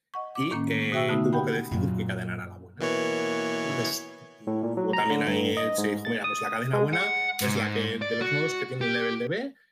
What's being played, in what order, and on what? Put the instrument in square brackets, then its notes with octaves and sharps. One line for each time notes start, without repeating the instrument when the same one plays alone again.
[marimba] D#5 F#5 C#6
D6
A2 D#3 A#3 C#4
B2 F#4 E5 G5 C#6 E6
D3 A3 B3 D#4
F#4 G4 F#5 G5 B5
[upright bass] F#2 A#2
[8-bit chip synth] B2 E3 C#5 [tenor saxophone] A#3
[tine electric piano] A2
A#2
F#3
A#5
D3
G2
D#5
G#2
A6
D#6
G#3
[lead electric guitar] F#5
G#2
D5
F#4
G4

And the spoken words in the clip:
Y hubo que decidir qué cadena era la buena. Entonces, hubo también ahí, se dijo, mira, pues la cadena buena es la que de los nodos que tienen el level de B